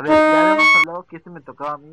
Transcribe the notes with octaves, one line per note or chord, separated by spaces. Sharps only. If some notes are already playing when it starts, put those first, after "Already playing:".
D#4
C#6